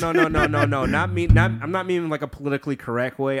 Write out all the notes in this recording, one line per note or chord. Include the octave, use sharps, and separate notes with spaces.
G2
A2
G2
A2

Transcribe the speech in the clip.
No no no no no no no. Not mean not. I'm not meaning like a politically correct way.